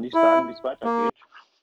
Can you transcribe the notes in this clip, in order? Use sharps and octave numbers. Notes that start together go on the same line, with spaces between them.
E4
A#3